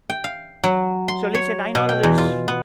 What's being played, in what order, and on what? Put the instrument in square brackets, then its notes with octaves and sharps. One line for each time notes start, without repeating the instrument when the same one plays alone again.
[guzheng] G5
F5
F#3
C6
C#5
B2
G5
E2
F4
B3